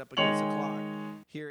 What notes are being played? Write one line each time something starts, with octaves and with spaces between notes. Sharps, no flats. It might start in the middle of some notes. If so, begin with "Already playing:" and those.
D#3 G#3 C#5 C#7 F7 F#7